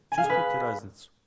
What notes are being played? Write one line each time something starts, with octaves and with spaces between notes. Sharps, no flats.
G#5
F5
G#4
B4